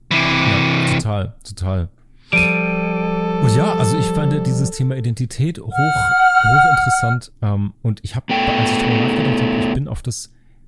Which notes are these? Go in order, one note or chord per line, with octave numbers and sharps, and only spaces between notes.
C3 E3
F3 G3 A4 D7 D#7
F#5 F6
B2 A3 G5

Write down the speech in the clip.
Ja, total, total. Und ja, also ich fand dieses Thema Identität hoch, hoch interessant. Ähm, und ich habe, als ich drüber nachgedacht habe, ich bin auf das,